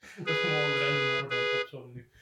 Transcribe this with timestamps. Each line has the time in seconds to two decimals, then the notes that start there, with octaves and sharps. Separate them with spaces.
0.26 G#4 B4
1.30 G#4 B4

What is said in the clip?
Dat is gewoon random moorden aan het opzommen nu.